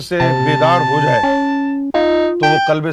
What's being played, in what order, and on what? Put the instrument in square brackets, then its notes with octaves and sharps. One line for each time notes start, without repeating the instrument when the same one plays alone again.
[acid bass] C3 [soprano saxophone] A5
[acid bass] C#4
[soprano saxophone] D#4 [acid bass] F4
[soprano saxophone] G5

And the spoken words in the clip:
سے بیدار ہو جائے، تو وہ قلب